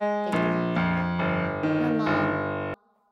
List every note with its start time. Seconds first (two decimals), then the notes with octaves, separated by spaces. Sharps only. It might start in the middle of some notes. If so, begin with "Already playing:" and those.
Already playing: G#3
0.33 A#1
0.76 F2
1.19 G1
1.63 D#3
2.06 G1